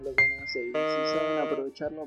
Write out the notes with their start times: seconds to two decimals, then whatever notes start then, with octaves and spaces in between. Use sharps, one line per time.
0.18 C7
0.75 D#3